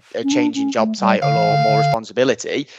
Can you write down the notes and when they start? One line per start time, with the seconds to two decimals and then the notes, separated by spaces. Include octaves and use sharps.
0.23 C#4
0.33 D4
0.55 C#4
0.77 A3
1.00 G3
1.22 D3 F5
1.36 E3
1.50 D3
1.67 D3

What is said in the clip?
a change in job title or more responsibility.